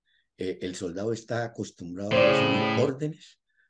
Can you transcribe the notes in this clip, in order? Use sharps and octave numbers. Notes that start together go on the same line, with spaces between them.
A2 C#3 C5 D5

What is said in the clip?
Eh, el soldado está acostumbrado a recibir órdenes,